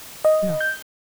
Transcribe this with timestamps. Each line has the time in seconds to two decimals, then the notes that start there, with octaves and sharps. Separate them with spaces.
0.25 D#5
0.61 G6